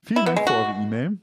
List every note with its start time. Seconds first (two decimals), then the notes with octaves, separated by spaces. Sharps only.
0.16 E4
0.26 B3
0.36 G#3
0.47 F#4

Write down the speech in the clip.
Vielen Dank für eure E-Mail.